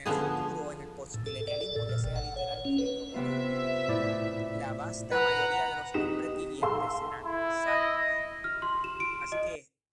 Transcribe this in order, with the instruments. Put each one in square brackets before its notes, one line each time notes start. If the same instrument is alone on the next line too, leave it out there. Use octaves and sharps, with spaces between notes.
[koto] D3 F3 B3 G#4
[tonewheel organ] A2
A4
D5
A4
A2
A#2
G1
F#5
C#5
C#4
B4
[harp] C3 B3 F4 [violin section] E5
[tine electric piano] A2 E4 D5
[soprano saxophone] B4 [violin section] F#5 A#5
[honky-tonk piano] C3 D#4 D#6 B6 E7
G#4 A4 F5 C6 E6
[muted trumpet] E4
[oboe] D#5
[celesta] F6
C6
E7
D7
D#5